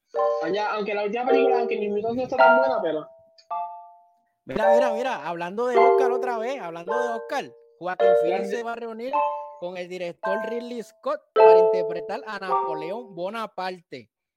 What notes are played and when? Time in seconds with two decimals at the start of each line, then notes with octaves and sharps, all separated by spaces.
0.14 A#4 D5 G5 C6
1.26 G4 A#4 E5 G5
2.39 E5 G5 A#5 F6
3.51 F5 A5 D6
4.63 D5 G5 A#5
5.75 G4 A#4 F5 A5 C6
6.87 A#4 D5 A5 C6 G6
8.00 A#4 D5 F5
9.11 D5 A5 C6
10.23 E5 A5 C6 G6
11.36 A4 C5 E5 A5
12.48 G4 C5 G5 A#5 D6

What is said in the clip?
Anja, aunque la última película, aunque mi invitación no está tan buena, pero. Mira, mira, mira, hablando de Oscar otra vez, hablando de Oscar, Joaquín Phoenix se va a reunir con el director Ridley Scott para interpretar a Napoleón Bonaparte